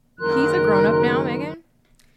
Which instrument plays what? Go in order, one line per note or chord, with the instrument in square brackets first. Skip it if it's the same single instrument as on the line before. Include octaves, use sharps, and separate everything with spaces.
[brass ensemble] F#1 D#3 [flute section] A#4 C6 F#6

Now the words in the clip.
not He's a grown up now, Megan.